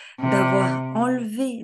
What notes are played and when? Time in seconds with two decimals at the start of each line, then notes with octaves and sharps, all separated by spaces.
0.20 C3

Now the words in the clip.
d'avoir enlevé